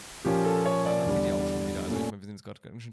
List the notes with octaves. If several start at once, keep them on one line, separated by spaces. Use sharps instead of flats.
A#2 F3 A#3 C#4 G4
A4
C#5
D5
E2 D3 G3
A#2 A3 C#4